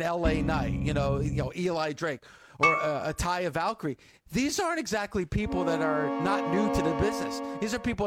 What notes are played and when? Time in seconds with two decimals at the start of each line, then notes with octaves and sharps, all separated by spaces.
0.24 F1 C2 B2 C#4
2.63 C#6 D6 C#7 E7
5.47 A#3 C#4 C#5